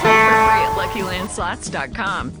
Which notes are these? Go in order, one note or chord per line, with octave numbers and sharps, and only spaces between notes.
A3